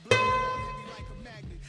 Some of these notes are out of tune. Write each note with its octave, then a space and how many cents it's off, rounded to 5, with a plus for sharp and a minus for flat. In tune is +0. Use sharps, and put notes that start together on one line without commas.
C5 -40